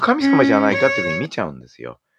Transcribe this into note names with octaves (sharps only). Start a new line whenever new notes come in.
C#4
C#5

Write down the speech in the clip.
神様じゃないかっていうふうに見ちゃうんですよ。